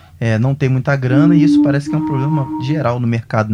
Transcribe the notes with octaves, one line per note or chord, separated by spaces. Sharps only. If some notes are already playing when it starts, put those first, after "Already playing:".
D4
D#4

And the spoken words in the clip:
é, não tem muita grana e isso parece que é um problema geral no mercado,